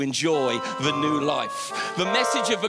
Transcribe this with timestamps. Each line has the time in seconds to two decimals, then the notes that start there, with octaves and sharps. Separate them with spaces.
0.34 C4 B5 E6
0.82 G2 B2 C6 D6
1.20 C#5
1.70 A3 G4
2.04 A4 A#4 C5 D5 E5 F5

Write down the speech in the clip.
enjoy the new life. The message of the